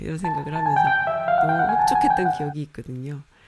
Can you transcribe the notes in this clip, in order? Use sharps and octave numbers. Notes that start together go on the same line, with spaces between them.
A5
A5
G#5
G5
G5
E5
F5
F#5
G5
F#5
G#5
A5
G#5
G5
F#5